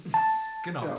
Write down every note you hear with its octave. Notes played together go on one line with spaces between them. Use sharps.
A5